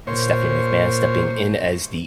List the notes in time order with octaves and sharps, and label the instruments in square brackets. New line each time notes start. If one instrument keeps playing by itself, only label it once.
[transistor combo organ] A#2 C5 C#5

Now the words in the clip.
and Stephanie McMahon stepping in as the